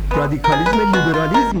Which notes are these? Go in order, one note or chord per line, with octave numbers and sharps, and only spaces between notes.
G#3 B3
A#4
B2 G#4
B4
A#4
G#3 B3 F#4
F4
B2 A#4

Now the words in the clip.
رادیکالیزم لیبرالیزم